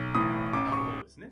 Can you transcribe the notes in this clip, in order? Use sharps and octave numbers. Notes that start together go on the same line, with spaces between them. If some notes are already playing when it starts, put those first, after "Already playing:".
Already playing: B1
A2 E3 D#6
A1 D6
C#6